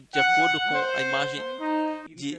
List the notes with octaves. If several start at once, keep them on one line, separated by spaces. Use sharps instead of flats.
F#5
C5
D#4